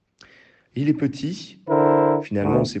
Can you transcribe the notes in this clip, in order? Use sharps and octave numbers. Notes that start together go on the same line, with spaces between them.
D3 E4 A#4 C5
D2